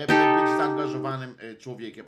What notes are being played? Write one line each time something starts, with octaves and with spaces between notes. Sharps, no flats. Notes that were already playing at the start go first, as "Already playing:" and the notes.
D#4 G4 A4